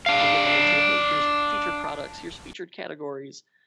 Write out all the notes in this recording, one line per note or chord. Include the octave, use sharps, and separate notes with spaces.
D4 F5